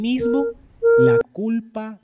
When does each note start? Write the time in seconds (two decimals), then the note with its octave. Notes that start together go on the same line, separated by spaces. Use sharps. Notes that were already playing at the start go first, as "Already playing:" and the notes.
0.19 A#4
0.83 A#4